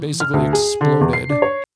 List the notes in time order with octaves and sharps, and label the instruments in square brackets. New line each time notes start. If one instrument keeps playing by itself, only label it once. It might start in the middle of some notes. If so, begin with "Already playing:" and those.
[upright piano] F6
D2
G#4
D3
E2
C7
D4
C#5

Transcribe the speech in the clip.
basically exploded